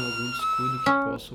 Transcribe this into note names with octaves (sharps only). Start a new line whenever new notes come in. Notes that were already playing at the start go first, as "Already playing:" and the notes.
Already playing: F6
E6
C#4